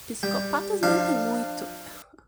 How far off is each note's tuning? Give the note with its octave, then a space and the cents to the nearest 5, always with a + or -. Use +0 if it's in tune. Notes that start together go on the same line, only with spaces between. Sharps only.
G3 +10 G5 +5
F3 +20 D4 +25 F5 -15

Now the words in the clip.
psicopatas mentem muito.